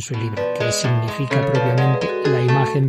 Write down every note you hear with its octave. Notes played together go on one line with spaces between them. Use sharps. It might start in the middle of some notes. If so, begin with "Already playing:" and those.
B2
F3 B4 D5
G#3
A2
G#3
C#3 A4 C#5
A4 C#5
F3 B4 D5
C#5 F5
G#3 D5 F#5
G#4 B4
G#3
F#4 A4
F#4 G#4 A4
A3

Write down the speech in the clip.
su libro, ¿qué significa propiamente la imagen